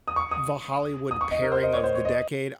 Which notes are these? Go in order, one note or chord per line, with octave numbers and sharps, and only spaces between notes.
D#6
C#6
D#6
D#6
C#6
D#5
A#4
C5
D#5
C#5
C5
C#5
D#5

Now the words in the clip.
the Hollywood pairing of the decade?